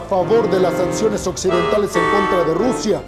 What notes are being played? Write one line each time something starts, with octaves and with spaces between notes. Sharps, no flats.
C3 D#3 F3
F#3 G#3 A#3 G4 E5
D#4 F#4 G4 A4
F#2 D3 F#3 A3 D#4 E4